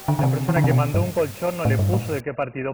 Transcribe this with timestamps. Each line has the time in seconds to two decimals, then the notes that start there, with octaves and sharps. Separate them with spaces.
0.08 D3
0.19 D3
0.23 C3
0.49 E3
0.56 D3
0.64 C3
0.71 B2
0.94 G2
1.65 A2
1.79 G2
1.93 A2